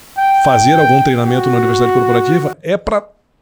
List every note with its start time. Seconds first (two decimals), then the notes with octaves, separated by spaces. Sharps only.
0.18 G5
1.25 F#4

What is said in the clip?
fazer algum treinamento na universidade corporativa é para